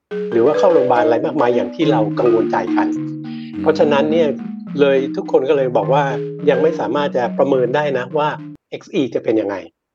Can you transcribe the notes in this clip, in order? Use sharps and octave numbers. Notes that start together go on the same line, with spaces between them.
F#3 G#4
A#4
D4
D5
B4
D4 B4
D5
D#4 D#5
B3
D5
B3
D#3 D#4
D4
F#4
F4
A#3
A#3 D#4
D3
A#3
D#4
A#3
A#3
G#3
F3
D#4
D4
D#3
D#3
D4 G#4
F3
A#4
D4
F#3
F#3
D3
F#3
D#3
D4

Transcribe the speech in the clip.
หรือว่าเข้าโรงพยาบาลอะไรมากมายอย่างที่เรากังวลใจกันเพราะฉะนั้นเนี่ยเลยทุกคนก็เลยบอกว่ายังไม่สามารถจะประเมินได้นะว่า XE จะเป็นยังไง